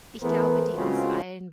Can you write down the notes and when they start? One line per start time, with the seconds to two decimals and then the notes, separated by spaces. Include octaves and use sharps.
0.21 E3 A3 B3 G#4 A#4 C5
0.75 A2 C#3 G#3 C4 F4 F#4